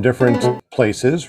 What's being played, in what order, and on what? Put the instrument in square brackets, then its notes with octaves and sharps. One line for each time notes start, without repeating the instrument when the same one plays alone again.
[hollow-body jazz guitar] D4
C#4
B3
[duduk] B2 [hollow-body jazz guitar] A3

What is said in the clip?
different places,